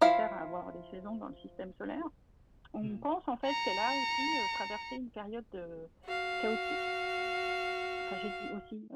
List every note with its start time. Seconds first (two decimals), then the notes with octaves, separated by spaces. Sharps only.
0.01 F3 E4 F5
3.47 A#5 C#7
6.05 F#4 F5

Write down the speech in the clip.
la Terre à avoir des saisons dans le système solaire, on hmm. pense en fait qu'elle a aussi euh, traversé une période chaotique. Enfin, je dis aussi,